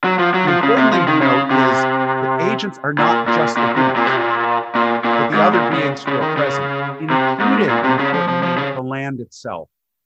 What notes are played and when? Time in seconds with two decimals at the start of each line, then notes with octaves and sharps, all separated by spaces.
0.04 F#3
0.19 F3
0.34 F#3
0.48 F3
0.63 C#3
0.77 C3
0.92 F3
1.07 D#3
1.21 C#3
1.51 C3
2.99 A#2
3.28 A#2
3.57 A#2
3.77 C3
3.96 A#2
4.07 C3
4.16 A#2
4.75 A#2
5.04 A#2
5.34 G#2
5.53 A#2
5.73 C#3
6.07 C#3
6.22 D#3
6.37 C#3
7.10 C3
7.40 G#2
7.69 A#2
7.84 C3
7.99 C#3
8.14 F3
8.28 F3
8.43 F3
8.57 C#3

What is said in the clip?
the important thing to note is that agents are not just the humans, but the other beings who are present, including, importantly, the land itself.